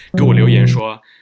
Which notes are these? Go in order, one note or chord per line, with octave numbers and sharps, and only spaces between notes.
B2 E3 F#3